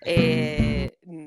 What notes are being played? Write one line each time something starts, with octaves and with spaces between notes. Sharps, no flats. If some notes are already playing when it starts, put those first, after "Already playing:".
C3 F#3 A#3
G1 D2 A#2 A3
B1 F#3